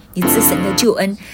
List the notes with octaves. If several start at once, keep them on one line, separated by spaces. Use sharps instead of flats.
F2 C3 E3 A3 D4 F4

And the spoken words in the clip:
以知神的救恩